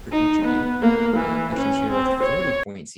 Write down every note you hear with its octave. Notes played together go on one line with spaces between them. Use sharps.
D#4
B3
A#3
E3
C#4
C4
C#5